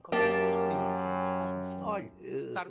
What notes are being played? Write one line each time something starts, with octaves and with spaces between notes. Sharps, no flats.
F#2 A#3 G4 A5